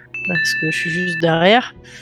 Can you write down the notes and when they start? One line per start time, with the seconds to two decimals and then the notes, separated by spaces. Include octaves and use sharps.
0.14 E7
0.25 E7
0.35 A6